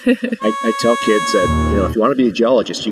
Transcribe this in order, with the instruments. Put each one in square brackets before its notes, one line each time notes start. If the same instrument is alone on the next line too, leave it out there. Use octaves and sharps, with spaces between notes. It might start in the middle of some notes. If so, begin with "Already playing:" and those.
[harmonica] C#5
[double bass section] D#2 A#2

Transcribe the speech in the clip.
I, I, tell kids that you know if you want to be a geologist, you